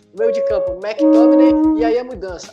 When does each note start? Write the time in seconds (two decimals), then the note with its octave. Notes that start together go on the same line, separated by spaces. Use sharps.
0.21 C#5
0.99 D#4 C#5